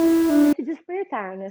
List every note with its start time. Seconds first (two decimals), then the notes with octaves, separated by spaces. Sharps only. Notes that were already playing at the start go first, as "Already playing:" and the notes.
Already playing: E4
0.30 D4